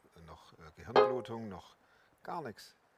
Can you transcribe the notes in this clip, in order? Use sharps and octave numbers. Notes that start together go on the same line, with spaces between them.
G#4 C5